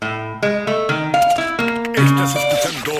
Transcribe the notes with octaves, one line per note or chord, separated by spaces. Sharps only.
A2
G#3
A3
D#3
F5
E4
A#3
C#3
D5